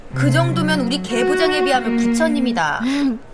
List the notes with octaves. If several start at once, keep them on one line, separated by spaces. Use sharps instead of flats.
C3
F#3
F#4
A#3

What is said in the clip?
그 정도면 우리 개 부장에 비하면 부처님이다.